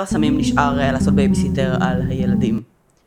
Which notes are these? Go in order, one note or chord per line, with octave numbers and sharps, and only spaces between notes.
C2 B2 A3
C4
C2 B2 B3
F#1 E2 C3
F#1 E2 C3 G3
E1 E2 C3 F#3
E1 E2 C3 F#3
F#1 E2 C3
F#1 E2 C3 G3
A3